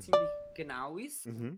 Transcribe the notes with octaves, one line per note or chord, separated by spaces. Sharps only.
D5